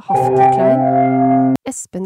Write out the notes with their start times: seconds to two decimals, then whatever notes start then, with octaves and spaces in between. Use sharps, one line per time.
0.09 G5
0.14 C3 G#5
0.36 G5
0.58 E5
0.80 F5